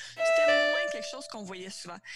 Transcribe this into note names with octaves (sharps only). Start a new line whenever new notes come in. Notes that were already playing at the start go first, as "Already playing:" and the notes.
E5
D5